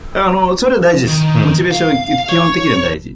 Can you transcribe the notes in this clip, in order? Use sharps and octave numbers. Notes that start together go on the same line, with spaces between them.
D#3
F5
C#5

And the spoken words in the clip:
あの、それは大事です。うんモチベーションは基本的には大事。